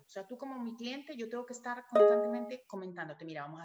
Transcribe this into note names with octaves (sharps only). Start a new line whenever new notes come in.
G#4 D#5